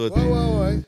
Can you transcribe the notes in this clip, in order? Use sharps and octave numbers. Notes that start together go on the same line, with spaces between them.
C#2 C3 D#3 F#3